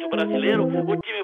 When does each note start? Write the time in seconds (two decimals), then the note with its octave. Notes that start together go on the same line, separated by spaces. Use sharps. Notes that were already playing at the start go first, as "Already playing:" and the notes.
Already playing: E4
0.13 G#3
0.33 C4
0.54 E3
0.74 F4